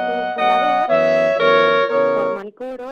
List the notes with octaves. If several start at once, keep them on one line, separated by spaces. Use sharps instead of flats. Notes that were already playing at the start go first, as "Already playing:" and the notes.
Already playing: A#2 F#3 B3 D#5 F#5
B2 F#3 B3 D#5 F#5
F#2 E3 B3 C#5 E5
F#2 E3 B3 A#4 C#5
C#3 E3 B3 A#4 C#5